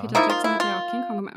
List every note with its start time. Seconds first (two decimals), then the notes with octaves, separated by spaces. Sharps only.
0.15 F3 A#3 D#4 E4
0.30 F4
0.44 E4
0.60 F4